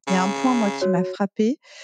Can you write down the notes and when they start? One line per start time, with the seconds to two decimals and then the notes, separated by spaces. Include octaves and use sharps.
0.07 C#3
0.81 F#4 C#5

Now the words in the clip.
Il y a un point, moi, qui m'a frappé,